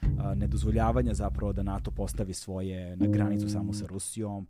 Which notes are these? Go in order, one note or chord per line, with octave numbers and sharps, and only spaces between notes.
G1 C2
G#2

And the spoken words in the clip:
a, nedozvoljavanja zapravo da NATO postavi svoje na granicu samo sa Rusijom,